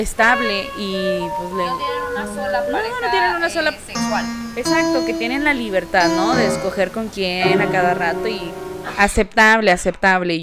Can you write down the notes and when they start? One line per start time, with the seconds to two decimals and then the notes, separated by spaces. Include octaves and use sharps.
0.19 C#5
0.92 D5
1.20 A#5
1.53 C6
1.68 C6
1.87 B4
2.16 G#3
2.36 D5
2.66 B4
3.95 A#3
4.65 E4
6.01 E4
6.33 D#2
7.40 D#3 F#3 G3 F5 F#6 A#6